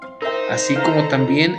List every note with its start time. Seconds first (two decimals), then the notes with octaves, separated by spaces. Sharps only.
0.22 D#4 A#4 C5 E5
0.76 A4 B4 F5 A#5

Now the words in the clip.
así como también